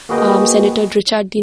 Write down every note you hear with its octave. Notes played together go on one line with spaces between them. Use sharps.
A#3 F#4 G#4 B4 D#5 G5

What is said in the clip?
leader of the Senator Richard D.